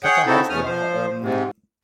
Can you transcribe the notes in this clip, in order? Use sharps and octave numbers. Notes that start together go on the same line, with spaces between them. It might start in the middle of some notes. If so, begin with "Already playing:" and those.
G#4 C#5 F#5 G5
C#3 C4 D#4 E4 F#4 A4
E2 A3 C#4 D#6 F6
F3 C5
G#2 C3